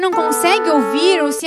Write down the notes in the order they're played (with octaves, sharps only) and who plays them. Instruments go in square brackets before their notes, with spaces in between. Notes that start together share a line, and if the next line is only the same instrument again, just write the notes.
[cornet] B3 [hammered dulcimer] A4
[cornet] C#4
D4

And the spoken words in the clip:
não consegue ouvir ou se